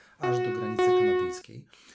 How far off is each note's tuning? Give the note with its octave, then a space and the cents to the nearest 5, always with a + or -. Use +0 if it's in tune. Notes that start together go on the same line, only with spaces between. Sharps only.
F#4 -20
F#4 -25